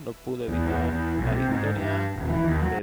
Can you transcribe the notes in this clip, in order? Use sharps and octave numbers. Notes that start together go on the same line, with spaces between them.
E2
E2
E2
B1
C3
G#2
G2
D#1
E3
D#2
F#3